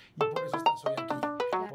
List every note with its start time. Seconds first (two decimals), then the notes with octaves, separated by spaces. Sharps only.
0.21 A4
0.36 C5
0.53 E4
0.66 A#5
0.86 D#5
0.97 E4
1.10 D4
1.23 D4
1.40 B4
1.53 F#3